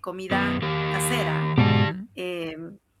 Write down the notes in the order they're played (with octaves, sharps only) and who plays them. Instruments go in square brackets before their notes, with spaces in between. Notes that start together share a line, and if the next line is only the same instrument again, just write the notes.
[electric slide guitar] F#2 B3
D#3 G4 A#4
[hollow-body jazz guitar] G#2 B2 [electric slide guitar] G4 D5 A5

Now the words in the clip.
comida casera eh,